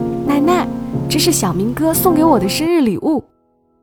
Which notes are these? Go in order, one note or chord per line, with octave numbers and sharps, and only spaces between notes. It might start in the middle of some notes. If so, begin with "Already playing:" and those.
Already playing: F2 C#3 F3 A#3
A#3
C4
A#3
C#2 C#3 F3
C2 C3 F3 A#3
C4
C4